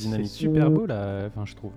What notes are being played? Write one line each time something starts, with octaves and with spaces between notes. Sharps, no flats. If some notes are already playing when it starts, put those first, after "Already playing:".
D#3